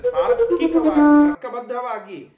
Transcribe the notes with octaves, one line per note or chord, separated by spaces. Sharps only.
B4
C5
B4
A#4
F4
E4
E4
D#4
D4